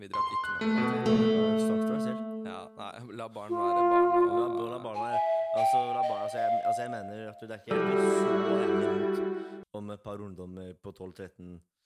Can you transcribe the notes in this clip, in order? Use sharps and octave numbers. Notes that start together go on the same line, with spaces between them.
C6
F#6
A3
B2
A3
F4
G#5
E5
G5
D#5
F5
G3 E4 F#4 A4